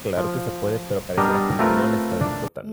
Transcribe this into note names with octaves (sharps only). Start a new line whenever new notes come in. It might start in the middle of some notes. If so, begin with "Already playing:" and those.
F3
G3 B3 D4 A#4 D#5 A#5
A3 C4 F4 A#4 B4
D4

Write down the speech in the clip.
Claro que se puede, pero pareciera que él no la está disfrutando.